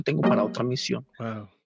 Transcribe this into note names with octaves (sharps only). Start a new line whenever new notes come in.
F#3 G#3 A#3 G4 D#5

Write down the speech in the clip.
tengo para otra misión.